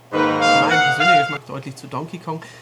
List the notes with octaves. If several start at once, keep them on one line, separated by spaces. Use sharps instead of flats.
G#2 D#3 A#3 D#4 B4
F5
F#5
F5